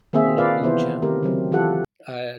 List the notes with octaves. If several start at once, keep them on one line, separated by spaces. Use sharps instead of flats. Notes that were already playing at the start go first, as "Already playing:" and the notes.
D#3 A#3 C4 G#4 E5
F4 A#4 B4 D5 F5
C3 E3 B3 E4 C5
D#3 A3 C4 G4 A#4
C#3 F#3 C4
E3 F4 G4 A4 F#5